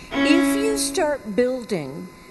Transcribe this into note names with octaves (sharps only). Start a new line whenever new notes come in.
C#4 E4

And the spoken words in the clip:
If you start building